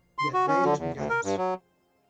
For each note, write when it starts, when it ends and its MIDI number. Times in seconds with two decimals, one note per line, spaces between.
0.19 0.28 84
0.34 0.46 66
0.48 0.64 61
0.65 0.74 50
0.79 0.92 40
0.96 1.08 38
1.10 1.21 70
1.23 1.36 43
1.38 1.54 54